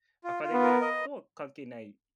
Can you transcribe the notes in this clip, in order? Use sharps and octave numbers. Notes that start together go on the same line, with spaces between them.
F4
F4
B3
A#4
D#5